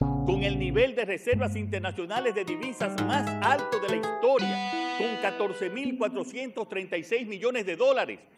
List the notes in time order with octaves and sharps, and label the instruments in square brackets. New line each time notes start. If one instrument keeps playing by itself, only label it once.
[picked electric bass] A#1 C#3 B3 C#4
[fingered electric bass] G2 G#3 A#3
[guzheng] F#4
D#4
C5
G3
G#2
G#3
E5
G4
B4
C#5
A3
G#4
[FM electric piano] G3 [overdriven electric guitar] B4 F#5
[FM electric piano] E4
B3 C4